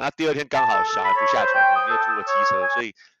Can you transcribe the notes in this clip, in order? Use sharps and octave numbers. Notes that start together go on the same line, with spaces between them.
A5
A4
A4
B5
C#5
C5
G5
D#6
A4
E6
C#5
G#5